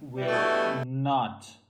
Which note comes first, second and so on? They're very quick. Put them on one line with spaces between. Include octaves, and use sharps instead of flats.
G3 E3 A3 B2 G2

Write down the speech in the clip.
will not